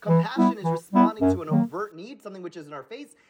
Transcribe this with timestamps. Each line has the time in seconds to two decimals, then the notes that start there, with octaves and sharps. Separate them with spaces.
0.08 E3
0.36 G3 B3 E4
0.64 E3
0.92 G3 B3 E4
1.20 F#2
1.48 D#3 F#3 A#3